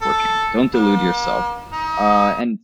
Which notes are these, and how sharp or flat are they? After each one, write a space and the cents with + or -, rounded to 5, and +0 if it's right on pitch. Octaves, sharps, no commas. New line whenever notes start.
A4 +0
A#3 +45
D#4 +35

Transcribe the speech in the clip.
working. Don't delude yourself. Uh, and